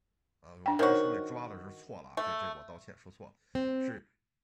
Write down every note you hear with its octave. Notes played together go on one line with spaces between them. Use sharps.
D4 G5
D#3 F#4 A#4 C5 C#5
A3
C4